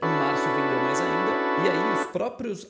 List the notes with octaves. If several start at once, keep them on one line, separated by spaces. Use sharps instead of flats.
C#4 D4 E4 F#4 A4 B4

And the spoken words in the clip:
em março vendeu mais ainda, e aí os próprios